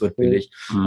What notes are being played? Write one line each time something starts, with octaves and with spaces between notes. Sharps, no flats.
B2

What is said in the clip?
wird billig. Mhm.